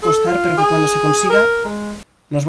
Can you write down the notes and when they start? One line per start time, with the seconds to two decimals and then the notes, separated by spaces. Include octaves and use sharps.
0.03 A4
0.27 F4
0.58 G#4
1.30 A#4
1.65 G#3